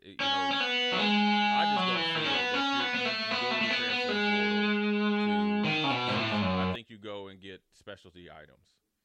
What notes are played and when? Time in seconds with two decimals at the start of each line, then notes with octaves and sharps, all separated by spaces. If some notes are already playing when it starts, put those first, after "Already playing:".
0.20 C#4
0.51 C#4
0.60 B3
0.92 F#3
0.98 G#3
1.76 F#3
1.95 E3
2.15 D#3
2.25 C#4
2.34 B3
2.54 C#4
2.80 B3
2.95 B3
3.05 A3
3.31 B3
3.51 A3
3.61 A3
3.70 B3
3.90 B3
4.09 G#3
5.64 D#3
5.84 C#3
5.90 B2
6.08 G#2
6.16 A2
6.31 G#2
6.42 F#2